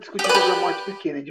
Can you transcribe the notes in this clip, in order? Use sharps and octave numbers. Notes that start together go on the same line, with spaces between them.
G4
D5
B4
G4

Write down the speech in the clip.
discutir sobre a morte do Kennedy,